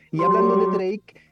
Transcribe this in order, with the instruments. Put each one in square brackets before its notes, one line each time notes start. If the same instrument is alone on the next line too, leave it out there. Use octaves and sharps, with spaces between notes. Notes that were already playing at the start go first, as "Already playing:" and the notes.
[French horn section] F#3 [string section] G3 [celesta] C6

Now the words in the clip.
Y hablando de Drake,